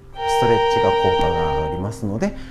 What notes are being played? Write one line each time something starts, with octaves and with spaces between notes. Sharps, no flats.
A#4 G5